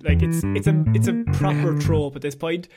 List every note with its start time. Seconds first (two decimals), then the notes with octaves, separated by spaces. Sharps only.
0.08 E2
0.22 E3
0.43 G2
0.66 D#3
0.86 A2
1.04 A#3
1.27 F#1
1.41 D3
1.84 G1